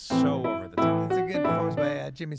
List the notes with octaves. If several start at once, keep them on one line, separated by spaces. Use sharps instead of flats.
A2 E3 C4
E4
A2 E3 E4
F#4
D4
A2 E3 E4
D4